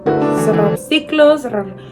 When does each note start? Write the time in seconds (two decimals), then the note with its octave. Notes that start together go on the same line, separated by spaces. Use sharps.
0.06 D3 A3 E4 F#4 B4
0.22 D4
0.37 E3
0.53 E3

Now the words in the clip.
cerrar ciclos, cerrar